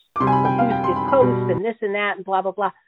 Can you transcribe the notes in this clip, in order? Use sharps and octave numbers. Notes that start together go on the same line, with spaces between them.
D6
C3 G3 C6
G#5
B5
G5
F5
G5
C6
B5
B5
B2 G3